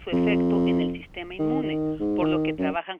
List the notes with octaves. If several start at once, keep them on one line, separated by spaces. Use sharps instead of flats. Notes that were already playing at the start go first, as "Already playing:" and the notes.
F2
D#3
D#3
G#2
D#3
F#2